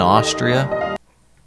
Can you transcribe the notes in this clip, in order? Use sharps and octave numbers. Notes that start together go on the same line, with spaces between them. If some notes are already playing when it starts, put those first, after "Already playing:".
Already playing: D#2 D#3 A3 D#4
D#5
C2 A#2 G3
D#5
F5